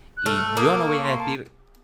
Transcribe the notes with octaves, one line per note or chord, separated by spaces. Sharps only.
F#6
A3 F6
F6
E6
A#3 D#6
D6
C#6
C6
A5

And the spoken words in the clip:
Y yo no voy a decir